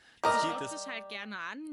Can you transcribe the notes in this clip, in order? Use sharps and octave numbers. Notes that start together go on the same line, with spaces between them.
G3 A#4 D#5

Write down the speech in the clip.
das Sie geht schaut das. sich halt gerne an.